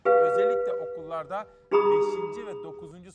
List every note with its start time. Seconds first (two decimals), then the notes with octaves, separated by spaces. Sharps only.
0.05 G4 B4 F5
1.71 D#4 G4 G#4 A#5 B5 D#6